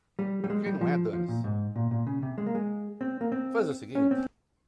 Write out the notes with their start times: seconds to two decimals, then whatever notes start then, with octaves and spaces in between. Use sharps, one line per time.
0.19 G3
0.44 G3
0.50 G#3
0.66 G3
0.81 F3
1.13 F3
1.28 A#2
1.44 G#2
1.76 A#2
1.91 A#2
2.07 C#3
2.23 C3
2.38 G#3
2.46 A#3
2.55 G#3
3.01 C4
3.21 A#3
3.32 C4
3.95 C#4
4.11 C4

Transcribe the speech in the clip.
Quem não é, dane-se. Fazer o seguinte: